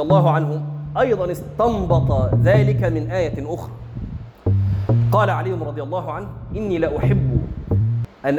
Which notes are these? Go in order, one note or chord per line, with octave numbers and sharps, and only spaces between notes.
D#3
D3
C3
G2
A#2
C3
A#2
G2
A#2
C3
G2
A2
A#2